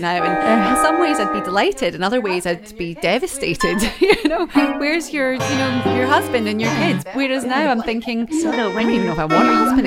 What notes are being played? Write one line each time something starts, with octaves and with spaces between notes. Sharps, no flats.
G2 B2 D#4 G5 G#5 D#6
C6 A6
B3 C#4 D4 C#5 D#5
C2 G#2 G#3 A3 C4
G2 D#4
C#2 C#3 F#3 D4
A#4
D#4 F#4 E6